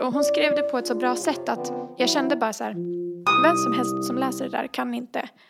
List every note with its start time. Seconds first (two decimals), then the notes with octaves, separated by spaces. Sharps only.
0.13 A2 C#4 D5
0.80 G#3 D4 F4
1.21 F2 C3 F4 C#5
1.53 D3 F3 B3 C4
1.99 E3 F#3 E4
2.74 F3
3.27 C2 D#6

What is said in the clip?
Och hon skrev det på ett så bra sätt att jag kände bara så här, vem som helst som läser det där kan inte